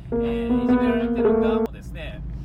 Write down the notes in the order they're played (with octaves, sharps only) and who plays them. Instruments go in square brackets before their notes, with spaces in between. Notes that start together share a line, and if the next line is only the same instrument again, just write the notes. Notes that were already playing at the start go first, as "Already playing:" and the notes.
[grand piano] A#3
B3
B3
A#3
A#3
A3